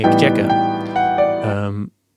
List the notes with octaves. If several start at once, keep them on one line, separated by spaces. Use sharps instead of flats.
A2 E3 G3 B3 D#4 G5
G5
F#5
D5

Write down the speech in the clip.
ik checken um,